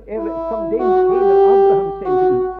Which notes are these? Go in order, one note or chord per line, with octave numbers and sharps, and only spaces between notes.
E4
F#4
G4
F#4